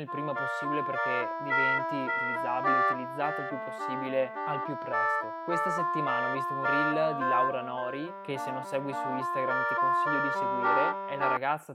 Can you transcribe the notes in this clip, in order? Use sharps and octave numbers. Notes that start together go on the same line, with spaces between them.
F4
A#4 D5 F5
F4
A#4 D5 F5
E4
A#4 E5
E4
A#4 E5
E4
G4 D5 F5
E4
G4 D5 F5
A3
D4 G4
A3
D4 G4
E4
A4 D5
E4
A4 D5
F4
A#4 D5 F5
F4
A#4 D5 F5
A#3
F4 C5
A#3
F4 C5
G3
A#3 D4
G3
A#3 D4
F4
A#4 D5
F4
A#4 D5
G3
D4 G4 A#4
G3
D4 G4 A#4